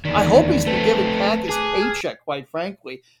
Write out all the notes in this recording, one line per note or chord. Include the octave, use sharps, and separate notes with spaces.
E2 D#3 D5 B6
D4 D5
A3 C4 B4 A5 B6
G#4 A5 D6 F#6
F6 G#6